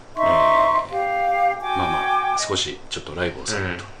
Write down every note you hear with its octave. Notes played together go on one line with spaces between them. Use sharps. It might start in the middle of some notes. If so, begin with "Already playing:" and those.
D#4 E5 C6 C#6
G4 F5
F#4 G5 G#5 D6
D#5